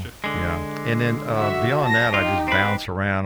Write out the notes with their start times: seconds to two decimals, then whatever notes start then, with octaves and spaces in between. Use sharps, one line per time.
0.24 D3 G#3
1.35 F#4 E5
1.83 A5 A#6
2.14 D#4 F4 G4
2.48 C4 B4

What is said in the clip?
Gotcha. Yeah, and then uh, beyond that, I just bounce around.